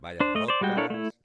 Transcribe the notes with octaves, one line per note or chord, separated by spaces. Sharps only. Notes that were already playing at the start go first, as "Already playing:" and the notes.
D4 C5
A3 D#5
C5 D5
G3 G#3 F#4 G5
D4 E4 A4 A#4 C#5
A3 E4